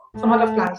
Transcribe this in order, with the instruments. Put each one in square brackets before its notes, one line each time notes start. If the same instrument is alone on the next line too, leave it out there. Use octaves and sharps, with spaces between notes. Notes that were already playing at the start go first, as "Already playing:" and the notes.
[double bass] A3